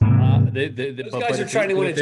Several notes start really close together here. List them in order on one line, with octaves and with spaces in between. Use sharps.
G#2 A#3 C3 E3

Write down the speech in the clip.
Uh, they, they, they, those but, guys but are trying they, to win a they